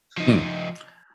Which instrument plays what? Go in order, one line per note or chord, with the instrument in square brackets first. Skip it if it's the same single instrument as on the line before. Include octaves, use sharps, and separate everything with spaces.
[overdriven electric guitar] F3 D#4